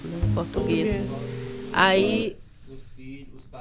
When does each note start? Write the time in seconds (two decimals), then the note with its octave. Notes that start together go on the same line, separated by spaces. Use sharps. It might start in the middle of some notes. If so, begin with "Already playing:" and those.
Already playing: C#3 C#4 E4
0.22 G#2
0.57 A#2 G#3 B3 G4 A#4
0.91 B2
1.95 A#2 G#3 B3 D#4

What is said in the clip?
Não, é português. Português. Aí- fala,